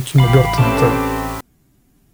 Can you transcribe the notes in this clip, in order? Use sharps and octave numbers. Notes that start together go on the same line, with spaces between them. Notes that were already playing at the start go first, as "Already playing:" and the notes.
A1 G4 F5 B5
A3 C4 C#4 G4 B4 A5 D6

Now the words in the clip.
Тима Бертона-то.